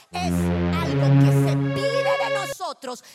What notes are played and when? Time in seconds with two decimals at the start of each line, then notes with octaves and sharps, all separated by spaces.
0.11 F2
0.72 C#3
1.58 C#5